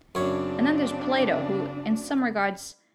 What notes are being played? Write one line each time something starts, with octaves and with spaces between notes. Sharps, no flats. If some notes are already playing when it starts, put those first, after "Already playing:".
F#2 C#3 C4 D4 C#5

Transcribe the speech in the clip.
And then there's Plato, who, in some regards,